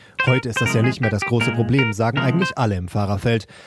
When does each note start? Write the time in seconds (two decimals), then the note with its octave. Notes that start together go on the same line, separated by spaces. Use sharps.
0.20 C5
0.27 A#4
0.57 C5
0.65 C3 F3 G#3 A#4
0.84 G#4
1.03 G4
1.22 G4
1.41 A#2 G#3 A#4
1.79 A#4
2.17 C3 F3 G#3 A#4
2.42 C5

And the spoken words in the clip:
Heute ist das ja nicht mehr das große Problem, sagen eigentlich alle im Fahrerfeld.